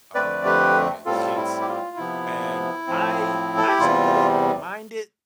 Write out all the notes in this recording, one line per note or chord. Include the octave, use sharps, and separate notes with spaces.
F2 D3 A3 C4 B4 D5
G4 B4
A2 G3 C4 F4 A4
E4
G4
F4
C3 F3 B3 E4
A2 F3 C4
A4
G4
E2 C3 G3 F4